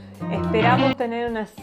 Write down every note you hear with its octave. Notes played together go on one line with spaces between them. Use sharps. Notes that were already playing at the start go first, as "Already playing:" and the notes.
F3 D#4
F2 F3 E6
E4
B1 G#5 A5 G6
C4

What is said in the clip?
esperamos tener una